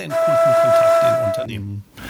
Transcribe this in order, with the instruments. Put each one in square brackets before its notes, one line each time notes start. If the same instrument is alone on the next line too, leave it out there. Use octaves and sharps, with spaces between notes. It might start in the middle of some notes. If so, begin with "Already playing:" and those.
[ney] E5